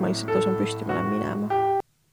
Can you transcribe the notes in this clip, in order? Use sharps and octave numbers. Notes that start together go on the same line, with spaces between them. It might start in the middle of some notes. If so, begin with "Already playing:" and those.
Already playing: A1 A2 F#3 C4
A4
F#4
G4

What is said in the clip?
ma lihtsalt tõusen püsti, ma lähen minema